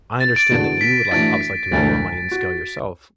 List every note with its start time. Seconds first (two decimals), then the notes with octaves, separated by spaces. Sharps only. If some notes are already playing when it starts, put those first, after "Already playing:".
0.20 A6
0.36 A6 D7
0.51 E2 D3 B3 F#4
0.81 B6
1.11 A2 E3 D4 F#4 A6 D7
1.41 B6
1.71 E1 D2 D3 A6
2.31 F#4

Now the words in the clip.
I understand that you would like obviously like to make more money and scale yourself.